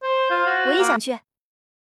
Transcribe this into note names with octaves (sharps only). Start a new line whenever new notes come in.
C5
F4
F#4
A#3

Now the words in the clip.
我也想去。